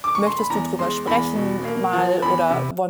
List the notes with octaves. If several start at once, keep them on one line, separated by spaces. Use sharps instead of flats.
D6
C#6
C6
B5
E2 A#5
G#3 C6
E2 B5
B2
A#3
F3
E2 B5
C3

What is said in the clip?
möchtest du drüber sprechen mal oder wollen